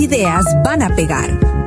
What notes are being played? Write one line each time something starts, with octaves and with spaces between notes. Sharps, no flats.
D#6
E6
E5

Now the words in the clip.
ideas van a pegar.